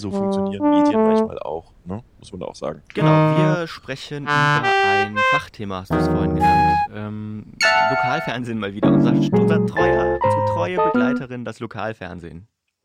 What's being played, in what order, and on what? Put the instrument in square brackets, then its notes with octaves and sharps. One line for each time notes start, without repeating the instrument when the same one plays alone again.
[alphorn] G3
D4
A3
[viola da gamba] D#3
[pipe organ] D3
G4
C5
[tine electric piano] E2 D#3 F#3
[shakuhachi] G#5
[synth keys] E5 F#5 A5 F6 C#7
[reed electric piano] D3 G3 A#3 C#4 D4 E4
A#2 F#3 G#3 G#4
C2 F4 A4 C5 G#5 A6
G#2 C5 A#5 B5
A4 D#5 A5 D#6
B3 F6